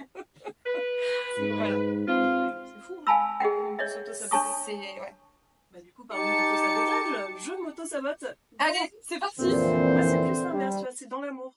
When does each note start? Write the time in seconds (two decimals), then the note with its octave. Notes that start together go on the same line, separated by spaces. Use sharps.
0.66 B4
1.38 G#2
2.08 C4 F4
3.07 F5 G#5 A5 B5 E6
3.40 G#4 D#5 F#5 G5
3.79 C#5 D#5 E5
4.31 D4 C#5 A5 C#6 D#6
6.13 D#4 G4 A5 C#7
9.40 F2 A#2 D3 E3 C4 C5
10.53 G3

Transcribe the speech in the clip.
C'est vrai. Voilà. Incroyable. C'est fou, hein. Comment on peut s'auto-saboter. C'est ouais. Bah, du coup, parlons d'auto-sabotage. Je m'auto-sabote. Allez, c'est parti. Moi, c'est plus l'inverse, tu vois, c'est dans l'amour.